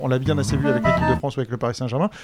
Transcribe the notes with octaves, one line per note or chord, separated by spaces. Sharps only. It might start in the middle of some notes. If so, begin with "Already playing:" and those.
G2
D2 A2 D#3
A3 D4
F#1 F3 F#3 D#5 E5 B5
D#2 E3 A3 D#4 A5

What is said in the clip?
On l'a bien assez vu avec l'équipe de France ou avec le Paris Saint-Germain.